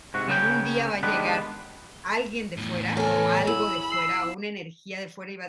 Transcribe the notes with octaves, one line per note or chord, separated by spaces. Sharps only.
G#2 C3 F#4
C#3 A#3 B3 C#4 C#5 G5
D#3 G#3 B3 D4 G4 B4
E2 A2
A4 A#4 C#5 G#5
E2 B5 E6
E6 C7